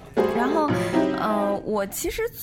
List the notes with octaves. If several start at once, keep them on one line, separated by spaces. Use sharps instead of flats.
G3 A3 F#4 G#4 C5
A1 F3 F#3
F#3 C4 D#4 E4 G4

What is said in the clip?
然后，呃，我其实